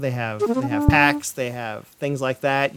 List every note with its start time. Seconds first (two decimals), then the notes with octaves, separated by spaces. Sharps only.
0.40 G#4
0.48 A#3
0.55 C4
0.62 C#4
0.69 D4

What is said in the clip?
They have they have packs. They have things like that.